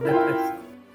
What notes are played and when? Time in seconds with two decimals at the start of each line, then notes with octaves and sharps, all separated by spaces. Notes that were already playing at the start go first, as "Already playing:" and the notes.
0.01 A#4
0.05 E4
0.09 G5
0.13 F4
0.16 E5